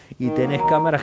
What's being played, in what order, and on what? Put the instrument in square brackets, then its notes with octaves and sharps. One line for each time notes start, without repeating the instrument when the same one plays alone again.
[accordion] D#3
F#3 A#3
[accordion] D#3 [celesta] A#5